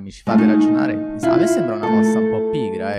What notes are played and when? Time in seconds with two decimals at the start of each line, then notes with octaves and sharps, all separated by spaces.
0.27 G#3 A3 F4
0.38 D#4
1.23 E4 F4
1.83 A3 A4